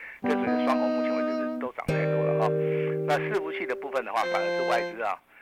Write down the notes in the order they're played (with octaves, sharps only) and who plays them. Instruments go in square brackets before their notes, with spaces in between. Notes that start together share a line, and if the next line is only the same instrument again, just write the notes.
[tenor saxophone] G3 [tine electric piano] B3
[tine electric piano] B3 [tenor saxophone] D#4
[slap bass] D#3 [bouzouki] G3 C4
[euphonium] F3 [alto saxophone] C5